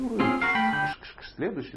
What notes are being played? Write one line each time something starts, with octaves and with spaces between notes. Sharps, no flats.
C4 C#4 F4 G#4
F#4 A#4 F5
A3 G5 B5
D3 G5 B5 G6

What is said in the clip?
уровень, следующий,